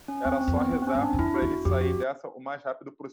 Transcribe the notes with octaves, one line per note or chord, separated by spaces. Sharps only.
C#4
E2 C4
C4
F2
B3
F#2
C4
C#4
G#2
D4
E2
F2 E4
F#4
E2
F2 G4
F#4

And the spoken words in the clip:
era só rezar para ele sair dessa o mais rápido